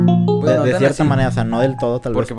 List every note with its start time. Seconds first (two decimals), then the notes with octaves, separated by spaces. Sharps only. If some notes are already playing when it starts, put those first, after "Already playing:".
Already playing: A#2 F3
0.08 F4
0.28 G#4
0.47 D#5
1.03 A#2 F3
1.52 G5
1.60 G#5
1.78 G#5